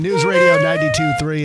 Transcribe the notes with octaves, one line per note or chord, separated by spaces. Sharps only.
A#4
C5
C#5
D#5
F5